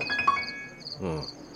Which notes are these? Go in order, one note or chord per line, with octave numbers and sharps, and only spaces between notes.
D#7
G#6
D#7
C#6
C#7